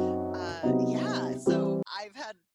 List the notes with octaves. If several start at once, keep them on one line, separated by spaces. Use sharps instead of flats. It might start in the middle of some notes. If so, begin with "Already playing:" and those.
Already playing: F#2 F#3 C4 D#4 F#4
C3 F#3 B3 D#4
E3 G3 C4